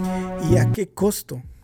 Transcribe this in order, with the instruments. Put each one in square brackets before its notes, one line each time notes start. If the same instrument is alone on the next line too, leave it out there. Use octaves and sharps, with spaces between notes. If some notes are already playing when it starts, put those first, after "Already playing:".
Already playing: [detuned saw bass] F#3
[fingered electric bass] A#2 G#3 B3 D4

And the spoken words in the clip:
¿Y a qué costo?